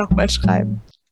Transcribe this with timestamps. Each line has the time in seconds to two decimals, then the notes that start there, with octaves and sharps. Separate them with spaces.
0.11 B1 F3 G3
0.43 A2 F#3 G#3